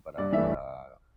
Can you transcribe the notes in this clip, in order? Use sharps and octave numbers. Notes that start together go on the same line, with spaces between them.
G2 D5
E3 A3 E5